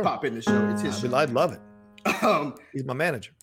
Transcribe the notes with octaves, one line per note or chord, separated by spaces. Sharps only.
G#2 G#3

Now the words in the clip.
could pop in the show. It's his be- I'd love it. Um, He's my manager.